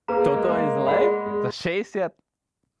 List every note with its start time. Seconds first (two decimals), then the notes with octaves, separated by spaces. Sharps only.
0.08 A#3 G#4 B4 F5 A#5
0.21 A#3
0.34 G#3
0.48 A#3
0.86 G#3 G#4 D5 F#5 B5
1.26 G#3